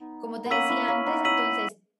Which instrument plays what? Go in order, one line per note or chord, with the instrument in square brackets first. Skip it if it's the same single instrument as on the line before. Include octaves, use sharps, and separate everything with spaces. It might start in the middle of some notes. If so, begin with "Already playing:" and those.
Already playing: [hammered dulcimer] B3 D#4
B3
[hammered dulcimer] A#3 C#4 [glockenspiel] E6 B6 D#7 F#7
[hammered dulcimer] C#4 E4
A#3 C#4
B3 D#4
[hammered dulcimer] C#4 E4 [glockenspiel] E6 B6 D#7 F#7